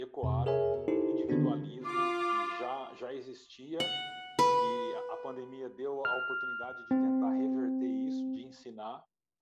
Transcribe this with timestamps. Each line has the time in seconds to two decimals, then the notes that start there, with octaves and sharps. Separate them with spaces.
0.23 F2 C3
0.46 G#4 A#4 C#5 E5 G#5
0.88 D#4 E4 G4 A4 C5
1.29 D3 D#3 B3 C4 D4 F#4
1.85 F4 D6
3.80 F#5
4.39 B4
6.05 F6
6.91 C4